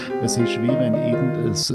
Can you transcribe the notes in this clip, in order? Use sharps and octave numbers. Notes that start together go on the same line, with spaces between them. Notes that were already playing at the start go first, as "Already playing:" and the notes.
Already playing: B2 C4
G4
G#3
F4
D#3 D#4
D#4
D#3 F4